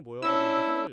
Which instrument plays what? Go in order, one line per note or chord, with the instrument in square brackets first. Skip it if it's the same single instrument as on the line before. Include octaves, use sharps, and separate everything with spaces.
[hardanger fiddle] C#4 D4 [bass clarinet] E4 [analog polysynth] E6